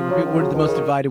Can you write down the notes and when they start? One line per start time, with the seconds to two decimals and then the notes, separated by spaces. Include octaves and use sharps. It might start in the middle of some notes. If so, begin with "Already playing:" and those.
Already playing: F3
0.09 C#3 F#3
0.24 C#2
0.39 C#3 F#3
0.54 C#2 D#3
0.69 C#3 F#3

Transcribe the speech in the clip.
when people, we're the most divided